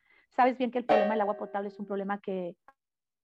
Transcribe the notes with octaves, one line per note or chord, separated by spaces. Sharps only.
G4 C#5 D#5 F#5 G5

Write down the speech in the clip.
Sabes bien que el problema del agua potable es un problema que